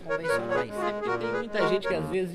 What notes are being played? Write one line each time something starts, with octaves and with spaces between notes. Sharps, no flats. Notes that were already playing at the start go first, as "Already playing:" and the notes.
A#4 C#5
B4
A#2 A#4 C#5
C#5
G#4 B4
G#3
F#4
F4 G#4
G#4
A#2 F#4 A#4
A#4
G#4 B4
G#3
F#4 A#4
D#2 A#4 C#5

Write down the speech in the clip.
convencionais. É porque tem muita gente que às vezes